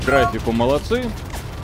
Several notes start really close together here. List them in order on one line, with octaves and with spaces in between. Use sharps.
F6 F5 C#6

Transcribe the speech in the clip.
графику, молодцы.